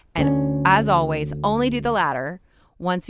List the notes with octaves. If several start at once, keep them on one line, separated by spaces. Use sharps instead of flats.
D2 D3 C4 C#4